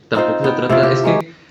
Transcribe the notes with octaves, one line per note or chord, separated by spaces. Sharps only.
C4 D#4 F4 C5
B3 G5
C3 C4 E4 F4
G4
F#3 G#3 G4 C#5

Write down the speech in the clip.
Tampoco se trata. Es que